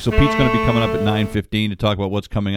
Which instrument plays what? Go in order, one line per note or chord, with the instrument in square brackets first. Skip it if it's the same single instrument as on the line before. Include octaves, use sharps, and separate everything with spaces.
[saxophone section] A3